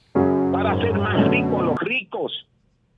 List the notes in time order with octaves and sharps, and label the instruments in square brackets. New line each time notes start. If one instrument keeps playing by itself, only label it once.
[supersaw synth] F#2 [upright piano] C#3 F#3 C#4 G#4
[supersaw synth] G#2
[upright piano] F#2 D3 A3 C#4 [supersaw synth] B2